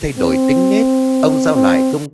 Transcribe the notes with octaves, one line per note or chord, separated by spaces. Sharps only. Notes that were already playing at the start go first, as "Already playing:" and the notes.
C4
C4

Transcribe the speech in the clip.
thay đổi tính nết, ông giao lại công